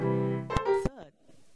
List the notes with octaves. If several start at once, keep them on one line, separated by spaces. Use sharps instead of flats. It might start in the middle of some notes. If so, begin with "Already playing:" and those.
Already playing: C3 E3 G3
A4 C5
G4 A#4